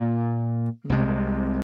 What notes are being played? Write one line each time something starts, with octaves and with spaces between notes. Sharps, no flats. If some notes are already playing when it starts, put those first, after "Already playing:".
Already playing: A#2 A#3
C2 C3 G#3